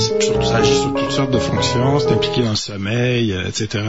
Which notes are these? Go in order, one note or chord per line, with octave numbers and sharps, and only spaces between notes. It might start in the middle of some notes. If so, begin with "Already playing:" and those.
Already playing: A4
G#3
B1
C#3 G#4
C#3
C#5
C#3 C#5
D5
E2 C#5
B2 B4
B2 A4
E3 G#4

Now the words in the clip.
Surtout, ça agit sur toutes sortes de fonctions, c'est impliqué dans le sommeil, euh, etc.,